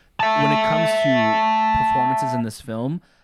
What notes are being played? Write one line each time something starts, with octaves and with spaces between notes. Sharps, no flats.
E5 A5